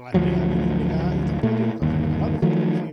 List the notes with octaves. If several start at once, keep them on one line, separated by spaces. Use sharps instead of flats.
A1 D2 F3 F#3
A#2 A3
G1 D#2
D#3 F3 F#3 A3